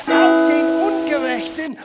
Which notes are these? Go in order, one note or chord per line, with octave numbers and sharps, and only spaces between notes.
C#4 E4 B4 E5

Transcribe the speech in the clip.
auch den Ungerechten